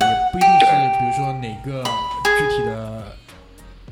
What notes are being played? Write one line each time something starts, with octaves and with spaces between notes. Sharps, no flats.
F#5
G4
B5
G#4